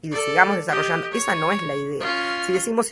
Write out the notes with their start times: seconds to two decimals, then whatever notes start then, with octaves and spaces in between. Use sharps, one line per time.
0.11 A4 D5
0.69 G4 D#5
1.11 C#5
2.01 C#4 F4